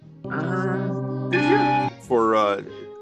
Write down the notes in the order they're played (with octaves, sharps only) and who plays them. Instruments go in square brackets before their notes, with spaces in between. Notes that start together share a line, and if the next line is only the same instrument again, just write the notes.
[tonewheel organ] C3 G3
[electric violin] D4 [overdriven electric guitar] G#5